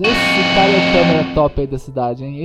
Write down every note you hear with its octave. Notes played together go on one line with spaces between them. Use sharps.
F2 F#4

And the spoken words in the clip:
Esse cara é o câmera top aí da cidade, hein?